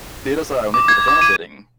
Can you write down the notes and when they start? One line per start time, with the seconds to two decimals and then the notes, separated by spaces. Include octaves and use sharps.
0.74 D6
0.88 G#6
1.08 D6
1.21 D#7